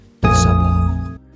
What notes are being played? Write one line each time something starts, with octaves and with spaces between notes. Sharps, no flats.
A#1 F2 A3 G#5 D#6